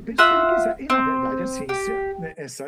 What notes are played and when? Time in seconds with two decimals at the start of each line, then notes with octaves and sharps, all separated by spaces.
0.18 F4 E5 F#5 E6
0.90 C4
1.69 G4